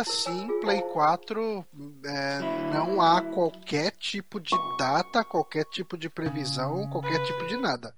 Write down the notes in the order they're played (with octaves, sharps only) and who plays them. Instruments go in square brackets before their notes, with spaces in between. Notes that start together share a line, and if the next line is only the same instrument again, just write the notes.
[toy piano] E4 A#4
C#5 G#5 E6
F4 G#4
D#4 E4 C5 F5 A5
A#5
[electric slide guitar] F#3 E4
[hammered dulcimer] C#6
[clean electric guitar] C#3
[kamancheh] B4